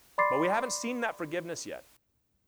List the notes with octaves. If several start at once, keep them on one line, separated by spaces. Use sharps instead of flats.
D5 B5 C6 D6 A6 C7